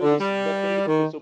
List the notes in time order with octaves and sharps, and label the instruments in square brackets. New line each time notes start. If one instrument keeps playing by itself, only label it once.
[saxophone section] D3
G3
D#3